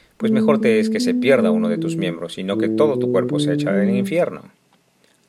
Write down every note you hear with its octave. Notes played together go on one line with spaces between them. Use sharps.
A3
A3
B3
A3
E3
A2
B2
D3
G3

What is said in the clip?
pues mejor te es que se pierda uno de tus miembros y no que todo tu cuerpo se echa en el infierno.